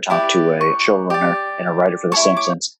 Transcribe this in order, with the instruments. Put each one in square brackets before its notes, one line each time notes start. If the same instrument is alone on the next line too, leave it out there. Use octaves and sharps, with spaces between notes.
[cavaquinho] E4 G4 B4 D5
C#6
G4 D5
A4 C#5 C#6
E4
D6